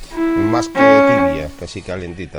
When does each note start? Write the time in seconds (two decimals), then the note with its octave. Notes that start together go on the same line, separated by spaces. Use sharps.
0.13 E4
0.76 C#4